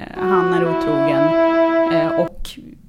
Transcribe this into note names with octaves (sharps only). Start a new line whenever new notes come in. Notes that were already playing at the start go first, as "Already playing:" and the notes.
F#4
E4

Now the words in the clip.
han är otrogen eh, och